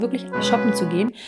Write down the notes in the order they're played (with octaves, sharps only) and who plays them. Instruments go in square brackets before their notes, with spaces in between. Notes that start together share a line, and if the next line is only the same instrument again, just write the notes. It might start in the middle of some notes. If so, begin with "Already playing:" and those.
Already playing: [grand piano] F#3 C#4
[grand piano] B2 G#3 C#4 [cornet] B4